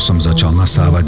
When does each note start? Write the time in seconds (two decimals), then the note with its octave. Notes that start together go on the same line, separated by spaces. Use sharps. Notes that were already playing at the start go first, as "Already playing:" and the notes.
0.22 E3
0.73 D3